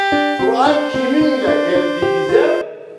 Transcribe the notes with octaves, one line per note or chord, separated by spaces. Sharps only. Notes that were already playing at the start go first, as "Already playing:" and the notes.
Already playing: G4
D4
C4
D4 C5
C4
C4
D4
D4
G4
F4